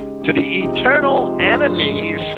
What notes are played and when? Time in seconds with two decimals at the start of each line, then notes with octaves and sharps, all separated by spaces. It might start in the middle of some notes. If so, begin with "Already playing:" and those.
Already playing: C#3 G#3 D#4 G4
0.22 C#3 G#3 D#4 G4
0.60 C3 F3 G#3 D#4 G4
1.01 C3 F3 G#3 D#4 G4
1.39 G2 F3 G#3
1.78 G2 F3 G#3
2.18 D#3 G#3 D#4